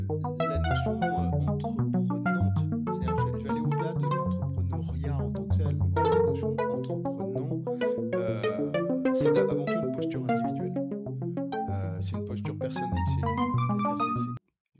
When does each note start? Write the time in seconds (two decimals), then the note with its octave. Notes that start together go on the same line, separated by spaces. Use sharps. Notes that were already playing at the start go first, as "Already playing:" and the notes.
Already playing: G2
0.09 D#3
0.24 B3
0.40 E3 E5
0.55 E2
0.64 F#5
0.71 C3 F5
0.86 A3
1.01 F3 F#5
1.17 F2
1.32 D3
1.48 G#3
1.64 A#3
1.79 B2
1.94 F#3
2.10 D4
2.25 F#3 F5
2.40 G2
2.56 D#3
2.72 A#3
2.87 F#3 A4
3.02 E2
3.08 A4
3.18 B2 B4
3.34 A3
3.49 A#3 A#4
3.65 D3
3.72 A4
3.79 F3 A#4
3.96 D3
4.03 B4
4.11 F#3 C5
4.26 F#2
4.42 C#3
4.57 F#2
4.73 E3
4.89 E2
5.04 C#3
5.19 G#3
5.35 G3
5.50 F#2
5.66 D3
5.80 F#2
5.96 E3 A#4
6.05 A4
6.12 F#2 A#4
6.27 C#3
6.43 A3
6.58 A3 B4
6.73 C3
6.90 F3
7.05 C#4
7.20 G3
7.35 C3
7.51 E3
7.67 B3
7.81 A3 B4
7.98 A#2
8.13 F#3 C#5
8.28 A#2
8.43 A3 D#5
8.58 D3
8.74 F3 D5
8.90 C4
9.05 C4 C5
9.20 D3 A#4
9.36 G3 B4
9.51 D3
9.67 A3 E5
9.83 C3
9.98 E3
10.14 C3
10.29 A#3 F5
10.44 C#3
10.60 F#3
10.76 C#4
10.91 G#3
11.06 C3
11.22 F3
11.37 C#4
11.52 A3 G5
11.68 G2
11.83 E3
11.99 G2
12.14 G#3
12.30 G#2
12.45 D#3
12.61 C4
12.76 F#3 G#5
12.92 F2 A#5
13.07 C#3
13.23 A#3 B5
13.38 B3 C6
13.54 B2 D6
13.69 G#3
13.79 D6
13.85 D4
14.00 A#3 D#6
14.16 B2